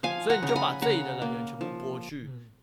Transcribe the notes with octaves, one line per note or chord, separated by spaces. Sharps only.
F3 F5 G#5
F#5 A#5
C#3
A#5
G#5 B5
C#3 F#5 A#5
A#3
F3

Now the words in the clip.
所以你就把这里的人员全部拨去，嗯。